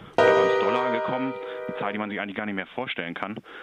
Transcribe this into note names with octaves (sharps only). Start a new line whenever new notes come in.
G4 A#4 B4 D#5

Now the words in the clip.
oder waren es Dollar gekommen. Eine Zahl, die man sich eigentlich gar nicht mehr vorstellen kann.